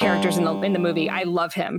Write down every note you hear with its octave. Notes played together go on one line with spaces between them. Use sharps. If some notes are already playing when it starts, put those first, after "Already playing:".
G2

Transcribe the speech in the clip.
characters in the in the movie. I love him